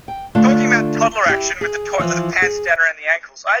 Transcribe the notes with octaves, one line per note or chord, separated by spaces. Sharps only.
G5
D3 A3 D4 F4
E4 G4
G#4
E3 F3
G#4